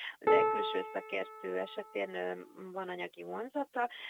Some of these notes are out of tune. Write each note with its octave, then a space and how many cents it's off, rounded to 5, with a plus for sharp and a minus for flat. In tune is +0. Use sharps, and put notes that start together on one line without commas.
A4 -20